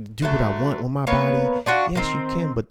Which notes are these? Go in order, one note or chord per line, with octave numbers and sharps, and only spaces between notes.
D3 F#3 A3
A#3 B3 B4 C#5
D4 F4 F#4
D#3 C4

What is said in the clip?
do what I want with my body. Yes, you can, but